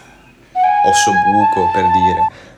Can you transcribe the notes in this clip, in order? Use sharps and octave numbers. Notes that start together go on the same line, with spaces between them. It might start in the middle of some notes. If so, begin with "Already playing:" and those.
F#5
G#5
A5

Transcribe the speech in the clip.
Ossobuco, per dire.